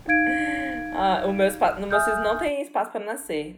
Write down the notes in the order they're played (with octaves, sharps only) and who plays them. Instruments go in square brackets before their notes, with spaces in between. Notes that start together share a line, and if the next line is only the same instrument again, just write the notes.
[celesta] D#4 F5 G#6 D7
E5 G#5 D#6 F6 G6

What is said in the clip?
Ah, o meu espaço, no meus filhos não tem espaço pra nascer.